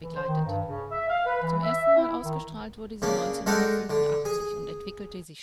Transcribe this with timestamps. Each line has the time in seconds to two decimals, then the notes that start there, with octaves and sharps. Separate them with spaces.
0.02 E3
0.15 C5
0.27 D#3
0.45 G2
0.67 C#3
0.91 E5
1.09 F5
1.25 B4
1.42 E3
1.63 E5
1.97 E4
2.24 D#3
3.02 C#3 A#3 D4
3.46 G#3 D4 A4 A#4 F#5 G5
3.90 D3
4.25 G#4